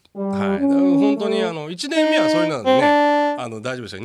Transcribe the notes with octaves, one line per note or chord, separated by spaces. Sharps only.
G3
C#4
A3
D#4
C4
D4